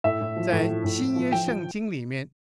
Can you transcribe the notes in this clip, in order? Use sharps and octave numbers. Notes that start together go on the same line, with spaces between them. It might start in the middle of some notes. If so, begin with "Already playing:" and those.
A2 E5
A2
F3
A2
F3
A2
A2
F3
F3 G5
F3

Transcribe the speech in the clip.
在新约圣经里面，